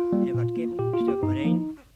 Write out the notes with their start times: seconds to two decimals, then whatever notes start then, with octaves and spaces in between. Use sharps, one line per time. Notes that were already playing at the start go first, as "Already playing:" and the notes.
Already playing: F4
0.13 G3 A#3
0.34 A#2
0.57 A#3
0.79 A#2 G4
0.94 F4
1.00 A#3
1.08 G4
1.23 G2 D#4
1.44 F3 A#3